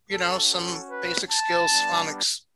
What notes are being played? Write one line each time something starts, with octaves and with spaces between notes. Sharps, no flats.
C#4 F#4 A4
A4
B4
A5
G3 B3 D4